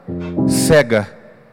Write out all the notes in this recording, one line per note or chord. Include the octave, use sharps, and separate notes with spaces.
F2
C3 G3 C4 D#4